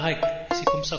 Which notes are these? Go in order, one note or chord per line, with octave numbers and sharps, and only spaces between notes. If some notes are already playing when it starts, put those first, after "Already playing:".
E5
F4
C#5